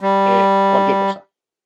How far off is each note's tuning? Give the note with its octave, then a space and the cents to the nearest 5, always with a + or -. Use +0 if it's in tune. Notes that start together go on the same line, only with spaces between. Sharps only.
G3 +0